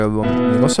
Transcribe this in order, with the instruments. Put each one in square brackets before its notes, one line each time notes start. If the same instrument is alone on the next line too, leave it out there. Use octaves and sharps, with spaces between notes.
[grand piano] B2 B3 E4 E5